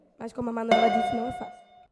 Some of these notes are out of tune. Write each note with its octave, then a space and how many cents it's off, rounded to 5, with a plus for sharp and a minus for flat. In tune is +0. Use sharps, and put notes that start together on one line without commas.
F#5 -40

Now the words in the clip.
Mas como a Manuela disse, não é fácil.